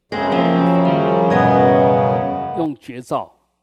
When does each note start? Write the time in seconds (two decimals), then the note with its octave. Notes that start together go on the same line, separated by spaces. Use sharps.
0.12 F#2 C#3 G#3 C4
0.32 F3 A#3 C4
0.85 D#3 F3 G3
1.30 E2 G2 B2 B3 D#5 G#5